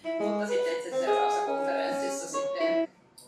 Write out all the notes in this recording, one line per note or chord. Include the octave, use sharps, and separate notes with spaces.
E4
G#3
B4
C4
G#4
C#4
C#5
E4